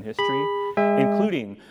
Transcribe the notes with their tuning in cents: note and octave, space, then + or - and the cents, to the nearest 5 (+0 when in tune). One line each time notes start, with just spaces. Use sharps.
G#4 -40 B5 +0
G#3 -30 E5 +0 G#5 -45